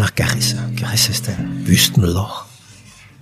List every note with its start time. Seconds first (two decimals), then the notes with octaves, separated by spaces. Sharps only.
0.18 B2 G#3 B3 D4
1.38 C3 F3 A#3 C#4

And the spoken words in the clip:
nach Garissa. Garissa ist ein Wüstenloch.